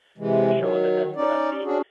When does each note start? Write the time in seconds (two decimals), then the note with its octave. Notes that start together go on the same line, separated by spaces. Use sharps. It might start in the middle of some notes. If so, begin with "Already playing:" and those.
0.18 C3 E3 G#3
0.56 D#3 F#3
1.16 C#4 D#4 D5
1.64 C#4 D4 F#4 G#4